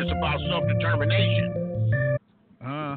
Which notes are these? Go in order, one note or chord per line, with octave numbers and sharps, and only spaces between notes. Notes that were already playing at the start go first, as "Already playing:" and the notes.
Already playing: F3
E2 F5
D3
F3 D5
A2
A2
A2
F3
F3
F3
A2
C3 D5